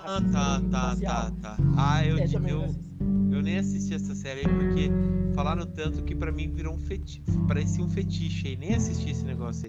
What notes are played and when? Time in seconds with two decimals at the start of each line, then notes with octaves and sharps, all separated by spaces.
0.16 A1 A2 F#3 A3
1.58 F#1 F#2 C#3 E3
3.00 G1 G2 D3 G3
4.42 F#1 E2 C#3 F#3
5.85 E1 D2 D3
7.28 G1 G2 E3
8.70 E2 B2 A3